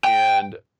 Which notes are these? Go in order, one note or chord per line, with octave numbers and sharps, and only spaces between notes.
G5